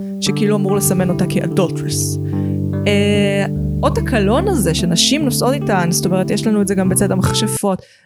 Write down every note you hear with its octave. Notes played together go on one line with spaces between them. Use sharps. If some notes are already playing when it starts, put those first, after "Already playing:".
Already playing: G3
D3
G4
E4
D3
G2
G2
G3
D3
D2
E4
C4
A3
D3
G4
E4
G3
C3
A4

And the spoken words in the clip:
שכאילו אמור לסמן אותה כאדולטרס. אות הקלון הזה שנשים נושאות איתן, זאת אומרת יש לנו את זה גם בצד המכשפות,